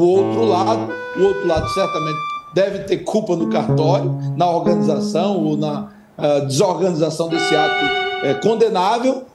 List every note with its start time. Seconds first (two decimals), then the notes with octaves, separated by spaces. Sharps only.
0.13 A2
0.88 B4
1.63 D6
3.40 A3
3.69 C#3
4.66 G#3
7.29 G4 F#5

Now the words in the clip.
outro lado, o outro lado certamente deve ter culpa no cartório, na organização ou na ah, desorganização desse ato é, condenável,